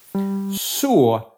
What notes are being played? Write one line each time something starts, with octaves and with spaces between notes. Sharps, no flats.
G3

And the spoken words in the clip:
Så